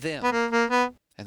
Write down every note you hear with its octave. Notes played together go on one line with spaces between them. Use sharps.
B3
A#3
A#3
B3